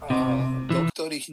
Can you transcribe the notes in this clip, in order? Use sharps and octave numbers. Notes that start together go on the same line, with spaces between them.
C3
E3